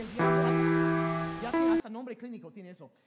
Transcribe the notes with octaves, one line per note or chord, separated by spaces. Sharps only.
E3 E4 G4
E4